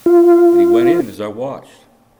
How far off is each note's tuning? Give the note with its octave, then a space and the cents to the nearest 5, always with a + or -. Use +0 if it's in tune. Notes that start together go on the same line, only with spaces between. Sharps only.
F4 -20